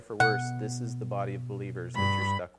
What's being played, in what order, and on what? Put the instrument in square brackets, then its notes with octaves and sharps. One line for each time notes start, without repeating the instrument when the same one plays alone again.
[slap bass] B2 B3 [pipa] F#5
[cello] G2 [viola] B5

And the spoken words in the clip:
for worse this is the body of believers that you're stuck